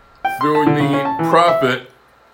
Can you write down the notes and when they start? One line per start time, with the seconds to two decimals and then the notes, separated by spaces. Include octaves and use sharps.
0.25 G5
0.41 C6
0.55 A5
0.66 D3
0.80 C#3
0.93 C#4
1.05 A5
1.19 E3
1.31 C5
1.48 E5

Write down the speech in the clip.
through the prophet